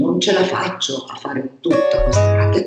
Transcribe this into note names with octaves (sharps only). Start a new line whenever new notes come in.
D4 F#4 C#5
D1
G2 E3 G#3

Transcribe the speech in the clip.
non ce la faccio a fare tutta questa pratica,